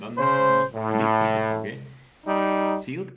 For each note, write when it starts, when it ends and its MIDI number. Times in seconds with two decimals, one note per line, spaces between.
0.18 0.63 49
0.18 0.63 72
0.73 1.66 45
2.26 2.77 55
2.26 2.77 63